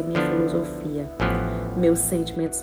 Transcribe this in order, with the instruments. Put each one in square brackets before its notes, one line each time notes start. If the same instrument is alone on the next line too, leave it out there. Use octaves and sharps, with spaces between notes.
[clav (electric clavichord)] D3 F3 B3 D4
A1 E3 F3 B3